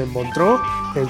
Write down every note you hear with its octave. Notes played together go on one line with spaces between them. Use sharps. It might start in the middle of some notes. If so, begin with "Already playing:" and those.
A5
G6
D6
C#6
D6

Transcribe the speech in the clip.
en Montreux, en